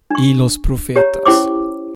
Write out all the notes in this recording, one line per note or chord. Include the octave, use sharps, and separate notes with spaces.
D4 C#6
G4 C#5 A#5
C#4 E4 G4 C5 C#6 D6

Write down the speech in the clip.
y los profetas.